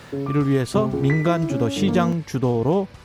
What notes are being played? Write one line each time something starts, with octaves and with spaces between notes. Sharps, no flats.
C#3
D6
C3
C#2
B6
E4
C#4
G1
A#3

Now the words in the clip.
이를 위해서 민간 주도, 시장 주도로